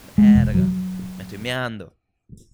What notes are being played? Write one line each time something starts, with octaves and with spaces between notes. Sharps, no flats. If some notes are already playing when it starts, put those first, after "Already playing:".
G#3
E1
F#3